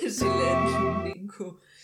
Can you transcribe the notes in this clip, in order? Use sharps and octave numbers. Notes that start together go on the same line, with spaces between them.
F2 C3 F3 A#3 G4 E5 C#6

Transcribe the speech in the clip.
silleen niinku,